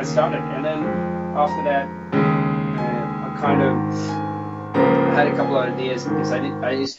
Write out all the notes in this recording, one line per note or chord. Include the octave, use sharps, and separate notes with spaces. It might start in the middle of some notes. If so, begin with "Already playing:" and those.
Already playing: D#2 C#3 A#3
G#5
F2 F3 G#3
A#5
D#2 C#3 G#3
G#5
G#1 G#2 D#3 G#3 A#5
G#5
C#2 C#3 F3 A#3 A#5
G#5
G#1 G#2 D#3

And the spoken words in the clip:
it started and then after that uh, I kind of I had a couple of ideas because I did, I just